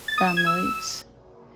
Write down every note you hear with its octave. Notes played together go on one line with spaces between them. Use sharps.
A6
D#6
E7
G#6
E6